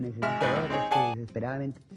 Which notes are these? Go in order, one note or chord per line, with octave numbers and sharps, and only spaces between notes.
G#1 G#3 E5 F6
F2 G#2 G#4 B4 D#5 G#5
C#2 E6
C4 D#4 G#4 C#5
G#4 D5 F#5 G#5 A5